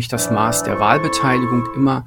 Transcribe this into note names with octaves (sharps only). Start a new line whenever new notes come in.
E3 F3 G3 A3 D4
C4 E4 A4 C#6